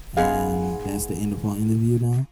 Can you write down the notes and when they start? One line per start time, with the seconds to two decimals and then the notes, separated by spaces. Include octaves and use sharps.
0.17 G#2 B3 G#4 F5